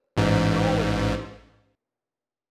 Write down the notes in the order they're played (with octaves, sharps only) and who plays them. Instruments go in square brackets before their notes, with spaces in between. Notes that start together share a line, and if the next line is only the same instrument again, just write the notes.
[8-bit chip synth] A1 G#2